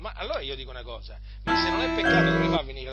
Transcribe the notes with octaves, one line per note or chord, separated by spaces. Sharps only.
F2 E4 A5 E6 G#6
F#2 E3 C#4 F5 G6 G#6 G7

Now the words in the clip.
Ma allora io dico una cosa, ma se non è peccato come fa a venire